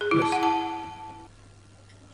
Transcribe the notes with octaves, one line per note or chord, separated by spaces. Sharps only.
G#4
E4
A5
F#5
A5